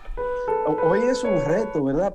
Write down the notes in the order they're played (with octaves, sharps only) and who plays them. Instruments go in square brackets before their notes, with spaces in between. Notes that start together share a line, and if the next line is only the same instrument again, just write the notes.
[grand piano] B4
A4
B4
C#5